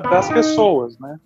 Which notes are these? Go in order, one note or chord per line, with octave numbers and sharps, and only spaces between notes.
B3
F4
G4
D#4